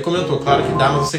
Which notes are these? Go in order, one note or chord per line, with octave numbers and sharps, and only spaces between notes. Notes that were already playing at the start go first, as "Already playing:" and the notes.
C#3 C#4 A#4
G1 D#2 A#2 G4
E3 C6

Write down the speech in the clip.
comentou, claro que dá, mas você